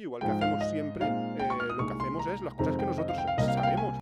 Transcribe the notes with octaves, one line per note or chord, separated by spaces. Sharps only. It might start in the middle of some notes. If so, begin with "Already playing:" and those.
G#2 F3 G#3 G5
F5
D#5
A#2 G#3 C4 D#4 F5
G5
C#6
F6
D#6
C2 A#2 G#3 D#4 C#6
C6
A#5
F2 C3 D#3 G#3 C4 A#5
G5
D#5
F5
G5
F5
C2 C3 G3 A#3 D#5
F5
G5
F5
G5
G#5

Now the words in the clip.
igual que hacemos siempre, eh, lo que hacemos es las cosas que nosotros sabemos,